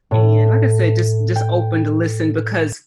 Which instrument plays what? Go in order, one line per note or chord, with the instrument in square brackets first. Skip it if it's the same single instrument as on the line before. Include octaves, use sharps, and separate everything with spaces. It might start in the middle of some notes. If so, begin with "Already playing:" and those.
[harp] A2
G5